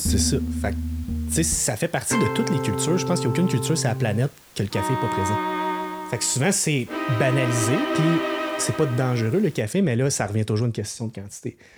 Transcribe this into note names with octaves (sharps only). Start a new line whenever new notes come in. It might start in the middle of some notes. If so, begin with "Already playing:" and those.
D#2 B3
D#2
D#3
C3 A4 C5 C6
F#3 D#4
C4 D#4 E4 G4 D#5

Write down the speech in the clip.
C'est ça. Fait que, ça fait partie de toutes les cultures. Je pense qu'il n'y a aucune culture sur la planète que le café n'est pas présent. Fait souvent, c'est banalisé, puis c'est pas dangereux le café, mais là, ça revient toujours à une question de quantité.